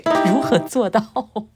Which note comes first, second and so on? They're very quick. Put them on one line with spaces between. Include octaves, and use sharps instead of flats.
E4 D#4 G4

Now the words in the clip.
如何做到？